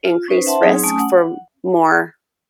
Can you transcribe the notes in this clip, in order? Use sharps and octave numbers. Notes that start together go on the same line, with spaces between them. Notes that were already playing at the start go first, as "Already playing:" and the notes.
F4
C#4 D#4 B4 C5
C5 E5 F#5 A5 C6
F#3 C4 D#4 G#4 C#5
A3 C#4 G#5 A5 D#6
F#5